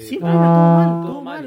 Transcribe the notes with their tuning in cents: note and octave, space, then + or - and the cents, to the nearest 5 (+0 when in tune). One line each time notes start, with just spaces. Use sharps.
E3 +35